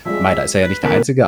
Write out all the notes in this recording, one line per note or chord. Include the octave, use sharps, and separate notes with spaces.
F3 G3 G#3 E5
B4
E2 A#2 D3 C4 A#4 B4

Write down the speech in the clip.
mei, da ist er ja nicht der Einzige.